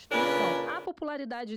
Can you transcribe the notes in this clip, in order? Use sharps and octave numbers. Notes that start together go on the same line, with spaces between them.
A#2 C#3 C#4 D4 A#4 B4